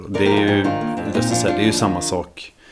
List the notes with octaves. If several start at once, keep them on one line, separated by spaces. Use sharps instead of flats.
D3 A#4 D5
G4 A#4
F3
D#4 G4
G#2 D#4 G4
D#3 D4 F4
A#3
F2 C4
D4
A#2 C4 D#4
F3 D4 F4
F3 D4 F4
D#2
D#3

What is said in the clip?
Och det är ju, jag ska säga, det är ju samma sak.